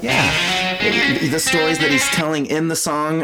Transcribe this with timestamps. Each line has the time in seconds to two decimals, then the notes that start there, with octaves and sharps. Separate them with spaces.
0.08 C3
0.18 C#3
0.28 D#3
0.37 F3
0.47 F#3
0.80 G#3
0.92 A#3
1.02 C#4
1.47 C4
1.80 C#4
1.91 C4
2.02 C#4